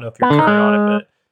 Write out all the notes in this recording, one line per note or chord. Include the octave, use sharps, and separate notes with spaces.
B3
D3
D#4
G#3